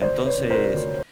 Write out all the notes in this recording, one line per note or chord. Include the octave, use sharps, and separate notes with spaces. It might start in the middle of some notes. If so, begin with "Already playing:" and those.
D2 C5 D5
B4 C#5
C3 F3
A#4 C5
D2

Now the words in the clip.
Entonces,